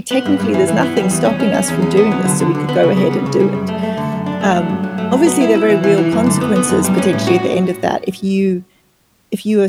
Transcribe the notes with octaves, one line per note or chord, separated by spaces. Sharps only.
B3
G2
G2
E3
E3
B3
G3
E2
C#4
C#4
C#4
E2
E2
B3
F#3
D3
D3
D3
B3
C#3
B3
G3
C#3
G3
F#2
A3
A3
D3
F#2
D4
A3
F#3
G2
F#3
A3
F#3
B3
E4
E4
E3
E3
E3
F#2
D3
B3
B3
F#2
G3
C#4
A2
F#4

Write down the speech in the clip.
technically there's nothing stopping us from doing this, so we could go ahead and do it. Um, obviously, there are very real consequences potentially at the end of that if you if you are